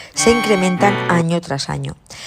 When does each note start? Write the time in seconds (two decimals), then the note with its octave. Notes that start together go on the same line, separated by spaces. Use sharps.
0.17 D3 G5 C#6
0.77 B2 F#3 G3 A3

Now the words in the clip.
se incrementan año tras año.